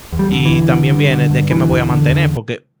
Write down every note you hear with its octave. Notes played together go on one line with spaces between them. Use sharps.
E2
G3
D3
E3
E2
D3
G2
D3
G2
D3 E3
E2
D3
E2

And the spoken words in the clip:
Y también viene de qué me voy a mantener, porque